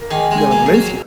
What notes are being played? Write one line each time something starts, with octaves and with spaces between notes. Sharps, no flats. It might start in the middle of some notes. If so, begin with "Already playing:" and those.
Already playing: A#3
D#3 G#4
G#3
G#5
A#3
G#4
F#3